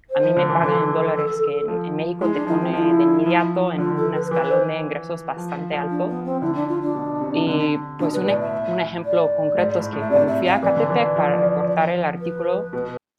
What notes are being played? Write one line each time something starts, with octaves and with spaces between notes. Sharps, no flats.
C5
F3
D3
E3
D3 A4
F3
G#3 E4
D4
F3 E4
C4
F3 E4 F4
F3
D3 F4
A4
B4
E3 B4
C5
F3
F3
F3
D4
B3
C4
D3 E4
D4
F4
D4
B2
C3
D3
B2 D4
B4
A2 D5
E5
D5
G#2
A2
A2
E5
C3 D5
E5
F5
E3 D5
D3
E3
F3
F3
B4
B2